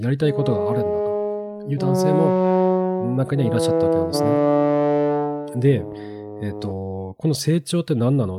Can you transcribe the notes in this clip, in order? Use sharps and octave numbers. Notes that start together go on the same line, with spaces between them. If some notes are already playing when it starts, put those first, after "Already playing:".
G#3
F#3
E3
D3
G#2